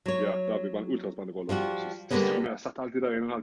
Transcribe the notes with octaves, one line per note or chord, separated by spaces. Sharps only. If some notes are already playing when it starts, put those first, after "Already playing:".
F#3 C#5
F3 G3 F4 F#4
D3 G3 G#3 A#3 B3 C#4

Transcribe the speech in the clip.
Ja, där vid ultrasbanderollerna så, så jag satt alltid där i en och en halv